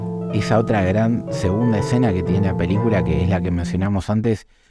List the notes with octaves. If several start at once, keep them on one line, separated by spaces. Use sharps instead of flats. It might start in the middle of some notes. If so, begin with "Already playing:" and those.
Already playing: A2 F3
E5
C3 E3 D#5
C3 E3
C3 D#3 C#5
B4
A4
C3 D#3 B4
A#2 F3
C5
A#2 F3 B4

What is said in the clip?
esa otra gran segunda escena que tiene la película, que es la que mencionamos antes,